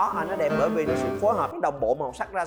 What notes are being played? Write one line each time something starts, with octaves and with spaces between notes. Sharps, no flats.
G3
D#4
D#3 A3
A3
G2 C3
G2
B4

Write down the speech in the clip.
À, nó đẹp bởi vì nó sự phối hợp nó đồng bộ màu sắc ra